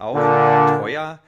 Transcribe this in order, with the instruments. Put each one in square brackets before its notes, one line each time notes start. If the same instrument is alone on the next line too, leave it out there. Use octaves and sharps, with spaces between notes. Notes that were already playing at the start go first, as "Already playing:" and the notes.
[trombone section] A#2 D3